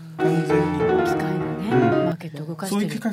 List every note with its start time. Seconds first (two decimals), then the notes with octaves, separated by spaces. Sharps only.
0.19 D#3 F#4
0.50 F2 A4
0.80 D#2 A4
0.89 F#4
0.99 F4
1.07 D#3 F#4
1.40 D#2
1.71 C#3 F#4
1.82 F4
1.92 D#4